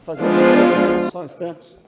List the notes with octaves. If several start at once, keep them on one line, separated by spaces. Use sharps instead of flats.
F3 G#3 B3 D4 F4